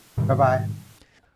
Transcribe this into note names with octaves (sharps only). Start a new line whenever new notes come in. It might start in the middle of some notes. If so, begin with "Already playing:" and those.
G#2 B2 D#3 G3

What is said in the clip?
拜拜。